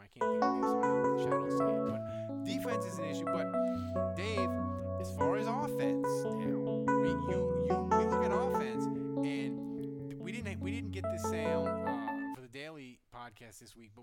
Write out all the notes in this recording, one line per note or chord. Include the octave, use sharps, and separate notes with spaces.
A3 B4
C#4 F#4
A3 A4
C#3 B4
C#3 B4
C#3
C#5
C#3
E5
A3
A2
A2
C#4
F#3
B4
A2 C#5
F#3
C#5
C#4
E5
F#3
B3 E5
F#2
F#3 C#5
F#2
B3 C#5
F#2
F#2
F#3
C#3 B4
A3
C#3
C#4
C#3 B4
A3
C#3
A3
C#3 B4
E2
F#3
E2
F#3 F#4
A3 A4
F#3 B4
F#3 B4
A3 A4
C#3
C#3
C#4
A3
C#4
C#3
C#3
A3
F#2
C#4
F#2
A3 E5
A3 A4
F#3 B4
A3 E5
C#4 A5
C#4 A5